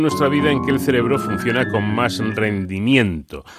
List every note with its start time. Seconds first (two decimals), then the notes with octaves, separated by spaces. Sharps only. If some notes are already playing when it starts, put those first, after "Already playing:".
0.08 F#2 D3 F#3 C6
0.39 E2 B2 G3 C6
0.54 C#6
0.69 F2 C#3 F#3
0.98 A2 F3 G#3 D#6
1.14 E6
1.29 B2 F#3 G#6
1.39 G6
1.49 G#6
1.59 G#2 E3 G3 A6
1.75 G#6
1.89 F#2 C#3 F#3 G6
2.20 A#2 G3 G#6
2.30 A6
2.40 G#6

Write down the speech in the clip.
nuestra vida en que el cerebro funciona con más rendimiento.